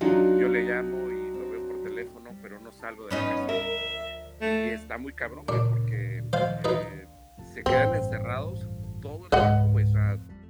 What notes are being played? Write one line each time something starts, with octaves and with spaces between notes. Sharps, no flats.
F#3 D4 D#4 F4 F#4
B3 C#4 D#4
A#4 E5
A3
A#2 C#3 D4
D#3 F3 C5 F5
D#4 B4
A1 G2 C4
C#2 G#2 B4 D#5 F#5